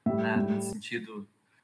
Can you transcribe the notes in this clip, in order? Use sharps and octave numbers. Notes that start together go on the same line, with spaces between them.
A2 G3 E5
A2 G3